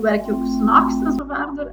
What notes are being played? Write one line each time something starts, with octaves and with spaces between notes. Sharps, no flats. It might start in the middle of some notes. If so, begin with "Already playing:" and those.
A3 C4 F4